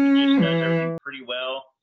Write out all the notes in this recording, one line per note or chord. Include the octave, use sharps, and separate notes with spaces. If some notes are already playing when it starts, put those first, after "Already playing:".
Already playing: C#4
E3